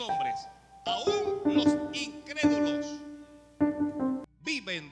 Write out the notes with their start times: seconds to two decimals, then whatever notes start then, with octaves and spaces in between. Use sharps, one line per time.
0.09 G5
0.87 F5
1.07 G#4
1.26 G4
1.45 D4
1.55 D4
1.66 D4
2.43 D4
3.61 D4
3.80 D4
3.99 C4